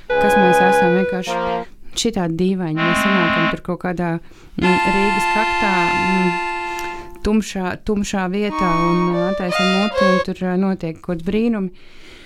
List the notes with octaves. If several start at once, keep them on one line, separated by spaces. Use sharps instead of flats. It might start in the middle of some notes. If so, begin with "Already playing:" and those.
C#2 G#3 B4 G#5
F3 A#3
G#3 A3 C4
F4 A5
D#4 C#6
D5
D#5 F5
C5 C#5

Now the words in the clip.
kas mēs esam. Vienkārši šitādi dīvaini. Mēs sanākam tur kaut kādā mm, Rīgas kaktā. Mm, Tumšā, tumšā vietā un attaisam muti, un tur notiek kaut kāds brīnums.